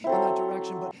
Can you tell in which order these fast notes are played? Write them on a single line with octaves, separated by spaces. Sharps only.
E4 C4 A4 F#3